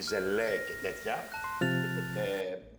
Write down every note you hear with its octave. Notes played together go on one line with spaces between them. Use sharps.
F6
A#6
A5 F#6
C6
C3 F3 F6 A6 F7